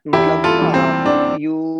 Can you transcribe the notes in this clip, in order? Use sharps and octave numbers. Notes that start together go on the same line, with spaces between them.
E2 E4 G4
F4 A4
E3 G3
C4
E2 D4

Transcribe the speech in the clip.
मतलब uh, you